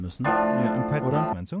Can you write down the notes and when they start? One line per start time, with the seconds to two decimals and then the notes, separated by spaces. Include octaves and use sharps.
0.24 A2 F3 D4 F4
1.14 A2 F3